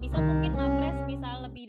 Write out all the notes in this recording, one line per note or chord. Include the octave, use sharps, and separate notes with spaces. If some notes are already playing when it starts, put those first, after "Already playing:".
Already playing: C2 C3
D#3
C#4